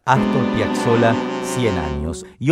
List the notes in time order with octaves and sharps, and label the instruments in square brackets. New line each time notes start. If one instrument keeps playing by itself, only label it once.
[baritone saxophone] C3 [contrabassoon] F#3 [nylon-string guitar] G#3 [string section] B3 D4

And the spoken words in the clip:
Astor Piazzolla 100 años. Y